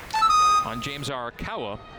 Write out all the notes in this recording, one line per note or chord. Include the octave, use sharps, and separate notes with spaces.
A5
E6
D#6